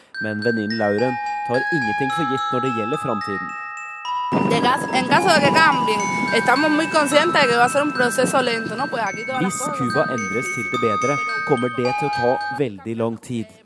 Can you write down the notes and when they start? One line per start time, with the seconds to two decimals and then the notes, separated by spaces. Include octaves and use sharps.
0.14 G6
0.42 G6
0.70 A#6
0.98 G#5
1.26 G#5
1.54 G#6
1.82 G#5
2.10 E6
2.38 E6
2.66 E7
2.93 D#6
3.21 A#6
3.49 E7
3.77 E7
4.05 B5
4.33 A#5
4.60 G#6
4.88 A#5
5.16 G#5
5.45 B5
5.72 B5
6.00 C#7
6.28 G6
6.56 G6
6.83 E7
7.12 E6
7.39 G6
7.67 E7
7.95 G6
8.23 E7
8.50 G6
8.78 G6
9.07 C#7
9.35 D#6
9.63 D#6
9.90 G6
10.18 C#7
10.46 C#7
10.74 D#6
11.02 C#7
11.29 G6
11.57 G7
11.85 G#5
12.13 G6
12.41 G6